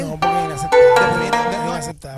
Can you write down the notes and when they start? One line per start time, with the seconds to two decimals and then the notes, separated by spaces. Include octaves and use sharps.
0.22 G4
0.72 A4 B4
0.96 A#3
1.33 A#3